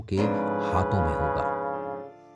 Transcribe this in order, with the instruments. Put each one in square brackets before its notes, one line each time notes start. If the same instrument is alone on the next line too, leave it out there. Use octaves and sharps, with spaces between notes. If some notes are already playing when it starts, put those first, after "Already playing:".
[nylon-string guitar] F2 G#2 D4 [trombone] C#3 [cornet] B4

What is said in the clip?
के हाथों में होगा।